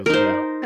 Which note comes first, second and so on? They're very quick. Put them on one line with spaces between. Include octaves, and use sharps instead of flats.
A#4 D#4 C5